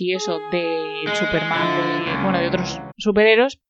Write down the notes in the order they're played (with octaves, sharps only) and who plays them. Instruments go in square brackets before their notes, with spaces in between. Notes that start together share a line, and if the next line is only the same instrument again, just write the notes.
[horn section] G#4
[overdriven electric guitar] G#3
[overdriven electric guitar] D3 [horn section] F3 E4
[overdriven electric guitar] C#2 [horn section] A#3 C#4
[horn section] C3 E3 F#3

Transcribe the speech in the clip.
y eso del Superman de, bueno, de otros superhéroes,